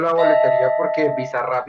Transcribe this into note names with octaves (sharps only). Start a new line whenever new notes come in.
D#5 E5 A5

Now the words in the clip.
la boletería porque Bizarrap